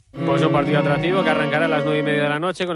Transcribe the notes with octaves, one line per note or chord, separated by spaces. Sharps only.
C#3 E3
D#3 F#3
A#3 C#4
A#3 C#4
G#3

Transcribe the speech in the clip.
Pues un partido atractivo que arrancará a las nueve y media de la noche con